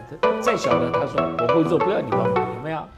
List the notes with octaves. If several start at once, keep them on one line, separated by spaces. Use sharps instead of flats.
A3 B4 D5
C#5 E5
C#5
E2 B4 D5
B4 D5
E2 C#5 E5
E5
B4 D5
E2
A4 C#5
B1 G4 B4
B4
F#4 A4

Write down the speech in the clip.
他再小的他说我会做，不要你帮忙，有没有？